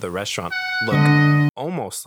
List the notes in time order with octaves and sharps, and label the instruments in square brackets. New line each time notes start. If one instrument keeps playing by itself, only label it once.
[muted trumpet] F#5
[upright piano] D3 [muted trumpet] D#5